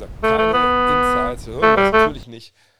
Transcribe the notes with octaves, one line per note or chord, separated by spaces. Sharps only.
A3
A3
B3
A3
G3
A3